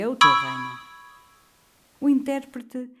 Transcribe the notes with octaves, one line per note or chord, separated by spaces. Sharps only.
B5 C#6 D#6 E6 G#6 D7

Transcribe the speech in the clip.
é o teu reino? O intérprete,